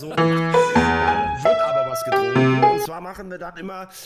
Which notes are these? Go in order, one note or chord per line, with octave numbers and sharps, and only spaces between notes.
E3
B4
E2
G#5
E5
G4
C3
G#4